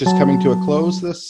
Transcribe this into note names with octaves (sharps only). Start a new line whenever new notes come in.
F#3 A5